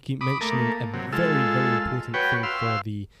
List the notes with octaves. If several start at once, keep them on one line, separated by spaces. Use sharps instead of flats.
B5 D6 D#6
A3 A#3
C3 F#3
G#3 F4 A4 E6
F#4 B4 C#5 G5
F5 C6 E6